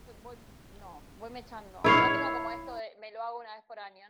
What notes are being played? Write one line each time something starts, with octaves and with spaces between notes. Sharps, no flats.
E4 C#5 F5